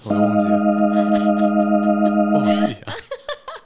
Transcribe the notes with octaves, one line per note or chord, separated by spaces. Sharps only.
G#3 D#4 D#5 F5